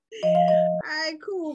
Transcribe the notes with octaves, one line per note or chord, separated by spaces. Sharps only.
F3 D#5
F5
D#5